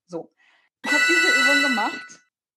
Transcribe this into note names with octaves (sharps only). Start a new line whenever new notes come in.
E6 F#6 B6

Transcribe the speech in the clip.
So. Ich habe diese Übung gemacht